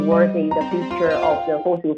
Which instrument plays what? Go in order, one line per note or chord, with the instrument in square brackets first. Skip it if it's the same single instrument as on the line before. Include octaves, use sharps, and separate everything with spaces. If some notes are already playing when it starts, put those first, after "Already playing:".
Already playing: [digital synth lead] G3
[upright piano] D#5
A#5
[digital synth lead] C4
G3
C4
[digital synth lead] F4 [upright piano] C6
[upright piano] C5
[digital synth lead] F4 [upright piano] D#5
[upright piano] F5
G5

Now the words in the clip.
wording, the future of the fossil